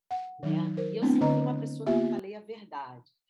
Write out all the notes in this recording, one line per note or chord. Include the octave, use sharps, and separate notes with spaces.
F#5
D#3 F#3 D#4
A#4 C5
A3 B3 C4 D4 E4
D3 B4 D#5 A#5
A#3 B3 F4 G4 E5